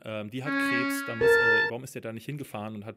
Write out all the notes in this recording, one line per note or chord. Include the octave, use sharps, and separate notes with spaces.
C#4
A#4 A5